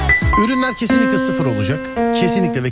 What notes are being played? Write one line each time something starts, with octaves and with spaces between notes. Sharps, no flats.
B6
C6
C4
A#3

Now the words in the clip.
Ürünler kesinlikle sıfır olacak. Kesinlikle ve